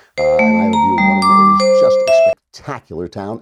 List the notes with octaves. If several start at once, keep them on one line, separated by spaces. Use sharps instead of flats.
C5
A3
A#5
G3
D6
C5
E5